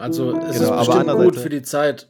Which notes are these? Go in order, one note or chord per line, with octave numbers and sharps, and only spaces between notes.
E3
E4
B3
E3
A3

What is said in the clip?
Also es genau, ist bestimmt gut für die Zeit.